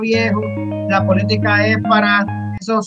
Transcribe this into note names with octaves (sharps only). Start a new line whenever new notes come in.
G#2 C#5
C#5
D#4
D#5
G#2
D#4
G#3 F5
G#2 G#5